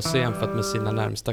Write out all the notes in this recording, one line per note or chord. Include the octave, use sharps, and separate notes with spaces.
E3
G3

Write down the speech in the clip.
sig jämfört med sina närmsta